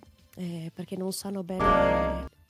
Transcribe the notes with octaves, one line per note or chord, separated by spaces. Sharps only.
C2 D#3 G#3 A#3 C#4 D4 D6